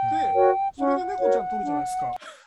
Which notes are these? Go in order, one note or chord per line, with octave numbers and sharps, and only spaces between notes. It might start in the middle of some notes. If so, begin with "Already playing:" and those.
Already playing: G5
F#4 A#4 C#5
C#4 F#5
F#4 A#4 C#5
D4